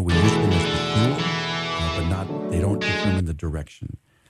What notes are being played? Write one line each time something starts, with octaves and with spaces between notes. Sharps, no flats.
E2 B2 D3 A3 E4 G#4
E3
E3
D3
E3
D3 F#3 A3 D4
G#3